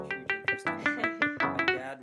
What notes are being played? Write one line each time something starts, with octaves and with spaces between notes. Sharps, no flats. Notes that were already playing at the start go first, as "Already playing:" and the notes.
Already playing: D2 C#3 F#3
G4
G4
G4
G2 E3 B3 D4 E4
D4
E4
D4
F#2 C#3 E3 B3 D4 E4
E4
F#4